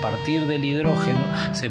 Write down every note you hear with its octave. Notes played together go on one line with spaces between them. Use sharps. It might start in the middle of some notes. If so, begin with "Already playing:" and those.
Already playing: A#4
E3 G3 G4
E4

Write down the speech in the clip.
partir del hidrógeno se